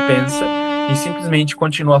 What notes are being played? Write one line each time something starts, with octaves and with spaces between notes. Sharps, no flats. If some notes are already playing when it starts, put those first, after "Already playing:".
Already playing: C#4
D4